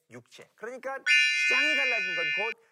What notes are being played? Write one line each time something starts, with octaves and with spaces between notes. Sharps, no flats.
F#6 A6 C7 D7 D#7 F7